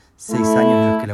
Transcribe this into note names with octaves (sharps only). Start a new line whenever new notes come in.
A3 E4